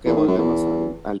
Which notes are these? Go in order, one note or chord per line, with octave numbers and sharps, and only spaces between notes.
E2
D#3
F#2
E2